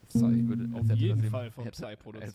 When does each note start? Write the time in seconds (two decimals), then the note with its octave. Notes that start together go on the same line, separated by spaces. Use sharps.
0.15 B2 A#3
0.81 A2